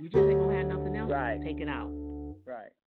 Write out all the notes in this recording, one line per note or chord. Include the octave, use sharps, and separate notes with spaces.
D2 D3 G4 B4 C#5 D#5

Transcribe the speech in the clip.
You just ain't gonna have nothing else Right. taken out. Right.